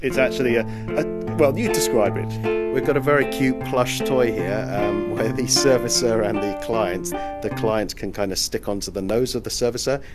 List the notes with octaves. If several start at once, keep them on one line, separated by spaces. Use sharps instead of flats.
F3 A3
A2
F3 A3
A2
A3 F4 A4
A2
A3 F4 A4
C3
A3 C4
C3
A3 C4
C3
F3 D4 F4
C3
F3 D4 F4
F3
D4 G4
F3
D4 G4
C3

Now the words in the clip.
It's actually a, a. Well, you describe it. We've got a very cute plush toy here um, where the servicer and the client, the client can kind of stick onto the nose of the servicer.